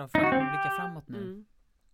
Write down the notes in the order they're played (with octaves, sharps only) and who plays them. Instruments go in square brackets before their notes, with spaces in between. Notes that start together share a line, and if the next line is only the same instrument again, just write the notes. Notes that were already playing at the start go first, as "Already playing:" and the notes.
[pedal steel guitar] D#4
F#4
C4
G4